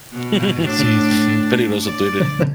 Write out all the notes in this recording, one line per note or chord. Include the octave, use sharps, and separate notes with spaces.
B2
A2 D4 D5
D5